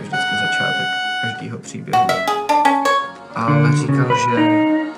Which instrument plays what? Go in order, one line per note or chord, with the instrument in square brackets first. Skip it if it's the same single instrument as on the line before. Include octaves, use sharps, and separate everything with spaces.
[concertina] F#5
[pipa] F#4
E5
G#4
D4
C#4
C#5
[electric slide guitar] D3
C#3
B4
D#4